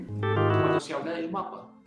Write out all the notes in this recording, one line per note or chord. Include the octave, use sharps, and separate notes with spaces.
G#2
G4 A4
D#3 F4 G4
E4 F#4